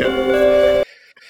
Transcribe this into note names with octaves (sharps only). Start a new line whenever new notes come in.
C4 G4 C5
C5
D5
C5